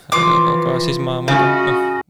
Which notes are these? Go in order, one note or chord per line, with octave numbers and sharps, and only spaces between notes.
E3 F3 F4 D6
C#3 F#4 D#5